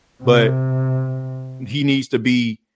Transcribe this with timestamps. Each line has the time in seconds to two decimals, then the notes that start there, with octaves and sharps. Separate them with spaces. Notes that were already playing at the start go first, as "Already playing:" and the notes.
0.23 C3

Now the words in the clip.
but he needs to be